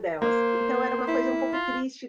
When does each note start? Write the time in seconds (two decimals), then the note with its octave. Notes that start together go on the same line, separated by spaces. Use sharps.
0.22 A#3 C5
1.08 E4
1.53 F4